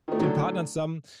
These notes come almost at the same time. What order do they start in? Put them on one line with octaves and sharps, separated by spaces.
D#3 A3 A2 F#3 D3